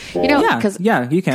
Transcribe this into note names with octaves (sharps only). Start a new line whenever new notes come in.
F2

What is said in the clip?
You know, Yeah, because yeah, you can.